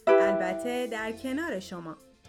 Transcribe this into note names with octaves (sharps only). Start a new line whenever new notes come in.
E4 G4 B4 E5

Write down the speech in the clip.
البته در کنار شما.